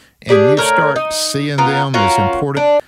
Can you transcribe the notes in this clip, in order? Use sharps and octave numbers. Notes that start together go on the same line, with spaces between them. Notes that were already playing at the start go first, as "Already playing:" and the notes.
D4 G4 G#4
A3 A#4 C#5
D#4
B3 F4 A#4
C#4 F4 F#4 A#4
D4